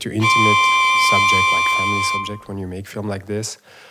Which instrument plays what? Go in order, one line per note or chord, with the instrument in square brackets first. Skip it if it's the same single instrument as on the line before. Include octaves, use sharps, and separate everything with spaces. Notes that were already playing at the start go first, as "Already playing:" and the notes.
[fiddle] C6 D6